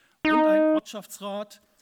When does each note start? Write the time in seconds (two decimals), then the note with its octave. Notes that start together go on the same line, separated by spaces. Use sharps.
0.25 D#4